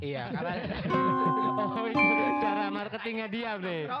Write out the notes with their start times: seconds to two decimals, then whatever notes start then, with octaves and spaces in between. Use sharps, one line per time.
0.90 C4 F#4 C6
1.95 D4 G#5 C6 D7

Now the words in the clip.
iya, karena Oh itu cara marketingnya dia bre